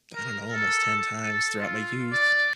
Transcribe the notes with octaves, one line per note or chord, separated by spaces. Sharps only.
A#4
A4
A4
F4
D5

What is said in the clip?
I don't know almost ten times throughout my youth.